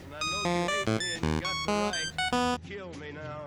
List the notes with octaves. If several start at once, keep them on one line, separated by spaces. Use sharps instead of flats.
D#6
F3
D5
A2
A6
D#2
C#6
G#3
G6
F#5
B3